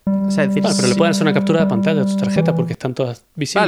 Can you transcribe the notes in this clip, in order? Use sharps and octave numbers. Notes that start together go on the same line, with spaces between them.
G3
G3
E3